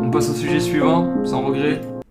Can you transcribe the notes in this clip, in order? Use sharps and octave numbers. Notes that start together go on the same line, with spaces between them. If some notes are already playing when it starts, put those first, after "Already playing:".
Already playing: A#2 A3
A#2
F3
C4
G#3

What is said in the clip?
On passe au sujet suivant, sans regret